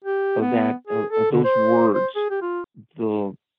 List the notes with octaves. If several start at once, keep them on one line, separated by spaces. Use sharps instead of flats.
G4
B3
G#4
A4
D3
C5
C5
G#4
G4
F4